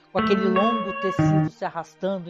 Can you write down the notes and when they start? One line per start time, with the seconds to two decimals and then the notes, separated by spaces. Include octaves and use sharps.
0.19 A3
0.56 C#5
1.19 D#3